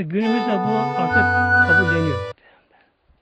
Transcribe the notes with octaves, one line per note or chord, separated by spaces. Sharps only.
B3 A4
C#3 A4
F#2 F#6
B4 D5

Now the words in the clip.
günümüzde bu artık kabulleniyor muhtemelen.